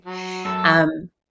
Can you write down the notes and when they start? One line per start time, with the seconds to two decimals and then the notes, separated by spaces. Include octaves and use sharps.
0.05 F#3
0.45 F#2 A5 E6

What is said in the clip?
um,